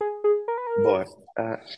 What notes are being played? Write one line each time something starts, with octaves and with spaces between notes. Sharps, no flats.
G#4
G#4
A#4
B4
A#4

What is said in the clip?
Boa. Uh,